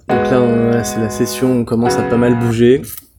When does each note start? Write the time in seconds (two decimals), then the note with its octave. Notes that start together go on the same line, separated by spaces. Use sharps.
0.09 G#3 B3 F#4
1.85 C#3 F#3 B3 F#4